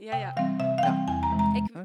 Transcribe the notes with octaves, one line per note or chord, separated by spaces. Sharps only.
C3 G5
E3 G3 C4 F5
C3 E5
F5
E3 G3 C4 G5
E2 G#5
A#5
C3 E3 G#3
A#5